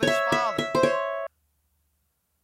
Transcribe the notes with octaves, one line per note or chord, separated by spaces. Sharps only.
C#5 E5
E5
E5
C5
C#5